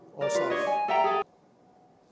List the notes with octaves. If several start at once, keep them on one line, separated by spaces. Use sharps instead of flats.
A#4 D5
F4 B4
D4 C#5 D#5
G#5
A4 E5 G5 A#5
G#4 A4 G#5